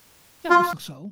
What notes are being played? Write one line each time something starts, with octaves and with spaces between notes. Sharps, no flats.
F4